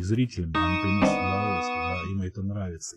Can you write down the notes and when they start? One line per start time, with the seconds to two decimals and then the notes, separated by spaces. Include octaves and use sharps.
0.54 D#4 C#6 D#6 E7
1.02 B3 C4 D4 D#5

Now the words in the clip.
зрителям они приносят удовольствие, да, им это нравится.